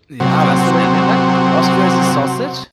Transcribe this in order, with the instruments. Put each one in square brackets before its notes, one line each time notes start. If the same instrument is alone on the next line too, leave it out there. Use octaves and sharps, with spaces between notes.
[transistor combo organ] C3 F#3